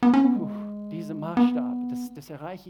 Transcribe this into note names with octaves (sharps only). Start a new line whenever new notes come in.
B3
C#4
B3
G#3
B3